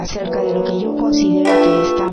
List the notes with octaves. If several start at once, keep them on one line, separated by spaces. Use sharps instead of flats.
E3 F#3 A#3
A2 D4
A3 E4 F4 G4 B4